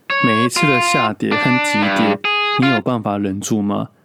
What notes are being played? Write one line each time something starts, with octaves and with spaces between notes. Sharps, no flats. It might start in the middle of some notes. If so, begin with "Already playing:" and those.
C#5
F4
D4
G2
G#4
F4